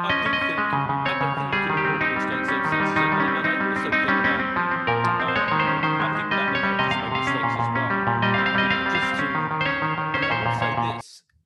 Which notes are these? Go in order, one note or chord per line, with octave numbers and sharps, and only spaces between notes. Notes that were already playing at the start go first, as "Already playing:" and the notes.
Already playing: F3
C#4 D#5
C#4
D#5
C#4
G#3
C#3
C#3
C4 C#5
C#3
C#3
G3 G#4
D#3
G4
C4
C4 D#4
G3
C4
G3 C#4
D#3
D#4
G3
D#3 D#4
G3
C#4
C4
C4 D#4
G3
C4
C4 D#4
G3 C#4
C4 C#4
C4
F3
C4
A#2 A#4
F3
C4
C5
G#3 C#5
D#3 C#5
C5
C#4
D#3 C5
G#3
G#3
G3 D#5
C#4
C#5
G3
C3 D#5
F5
C3
C3 F5
C#4
A#2
A#2
C#4
G3
A#2
G3 D#5
F5
C4
F5
G3 D#5
C4 F5
G3
F5
C4
C#4
D#3
D#3
C5
C#4 C#5
D#3
D#3
C#4 C5
C#5
A#2 C5
A#2
A#2 C#5
A#2